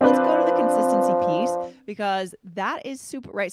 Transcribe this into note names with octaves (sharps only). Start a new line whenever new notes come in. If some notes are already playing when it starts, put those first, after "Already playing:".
F3 C4 D4 B4